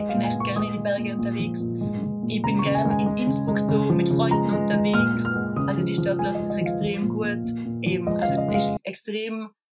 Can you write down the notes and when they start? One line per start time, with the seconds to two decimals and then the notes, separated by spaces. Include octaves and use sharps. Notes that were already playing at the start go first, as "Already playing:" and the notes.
Already playing: G#3 D#5
0.09 A#2 F5
0.24 G#5
0.35 A#2
0.40 C#6
0.56 G#3 D#6
0.77 G#3
0.98 A#2
1.18 A#2
1.39 F3
1.60 A#2
1.81 G#3
2.02 G#3
2.23 A#2
2.44 C#3 A#5
2.59 C#6
2.65 C#3
2.75 G#5
2.85 G#3
2.90 G#5
3.06 G#3
3.27 C#3
3.48 G#3
3.69 C#3
3.90 F3
4.11 C#3
4.31 G#3 A#5
4.52 G#3
4.73 G#3
4.93 A#2 F6
5.15 A#2
5.25 F6
5.36 G#3
5.56 C#3 D#6
5.77 F3
5.98 F3
6.19 G#3 G#5
6.35 D#5
6.40 G#3
6.50 D#5
6.61 F3 F5
6.81 F3
7.02 A#2
7.23 A#2
7.44 A#2
7.65 A#2
7.86 F3
8.07 G#3 D#5
8.22 F5
8.28 C#3
8.38 D#5
8.48 G#3
8.54 F5